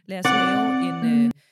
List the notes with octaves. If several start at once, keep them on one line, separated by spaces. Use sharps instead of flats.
C4 D5 F#5
A#3